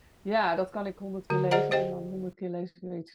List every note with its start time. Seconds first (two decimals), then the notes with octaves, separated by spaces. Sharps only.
1.30 D3 F#4
1.51 G#4 C5 D5 D#5 F#5 A#5
1.71 G4 C5 D#5 G5